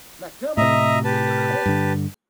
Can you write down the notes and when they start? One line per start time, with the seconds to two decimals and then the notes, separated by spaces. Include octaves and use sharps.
0.57 A2 C3 D#5 E5 A#5
1.05 G4 B4 A5
1.66 G2 D3